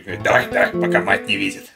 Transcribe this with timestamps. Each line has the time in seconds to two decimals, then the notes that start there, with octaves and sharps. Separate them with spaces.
0.09 G#2
0.20 A2
0.30 B2
0.42 A3
0.52 B3
0.62 A3
0.73 F3 A3
1.10 A3
1.16 B3